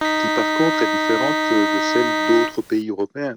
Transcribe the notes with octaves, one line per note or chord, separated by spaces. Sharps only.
D#4 B6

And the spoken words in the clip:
qui par contre est différente de celle d'autres pays européens.